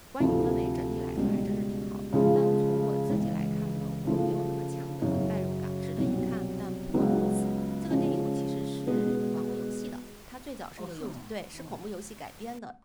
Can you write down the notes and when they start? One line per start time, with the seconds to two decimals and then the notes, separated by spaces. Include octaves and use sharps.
0.20 D2 C3 F3 A3
1.17 C#2 B2 G3
2.13 C#3 F3 G#3
3.09 C#2 C#3 E3
4.05 C#3 F3 A3
5.02 F#2 C#3 F#3
5.98 C2 B2 F#3
6.94 C#2 C#3 F#3 B3
7.90 C#3 F3 G#3 C#4
8.87 B2 G#3 B3